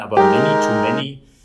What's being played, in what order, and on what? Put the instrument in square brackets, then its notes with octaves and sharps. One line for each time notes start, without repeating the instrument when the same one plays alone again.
[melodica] G#3 D#4 A#4 [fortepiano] G4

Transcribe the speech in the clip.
Aber Many-to-Many